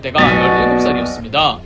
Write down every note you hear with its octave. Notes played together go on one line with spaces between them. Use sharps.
B1 B2 F#4 D5 D#5 C#6 B6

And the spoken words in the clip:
때가 17살이었습니다.